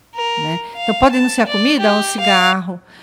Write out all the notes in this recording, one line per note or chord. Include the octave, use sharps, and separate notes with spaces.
A#4
F5
A5
D5
G4
F5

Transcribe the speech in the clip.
Né? Então, pode não ser a comida, ou o cigarro,